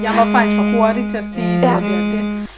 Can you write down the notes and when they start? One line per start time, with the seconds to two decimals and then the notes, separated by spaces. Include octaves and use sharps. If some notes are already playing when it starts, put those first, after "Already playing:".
Already playing: G#3
1.34 F3
1.82 G#3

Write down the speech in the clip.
Jeg var faktisk for hurtig til at sige det Ja. og det og det.